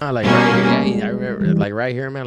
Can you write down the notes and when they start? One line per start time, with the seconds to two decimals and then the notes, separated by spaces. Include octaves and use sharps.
0.23 B2 G3 A#3 C#4
0.54 G3
0.84 G#3
1.41 G3
1.45 E3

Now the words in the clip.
Ah, like right here, yeah. I remember, like right here, man.